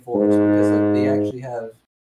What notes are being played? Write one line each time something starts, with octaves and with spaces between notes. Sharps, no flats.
G#2